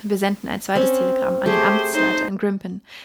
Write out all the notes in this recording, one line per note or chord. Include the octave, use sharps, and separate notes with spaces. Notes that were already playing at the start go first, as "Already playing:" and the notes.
C4 C#4
A3 G4 G#4 C5
D#4 C5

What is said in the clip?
Wir senden ein zweites Telegramm an den Amtsleiter in Grimpen.